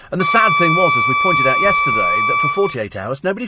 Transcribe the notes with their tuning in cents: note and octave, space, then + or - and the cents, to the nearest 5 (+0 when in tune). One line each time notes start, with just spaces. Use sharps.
D6 -25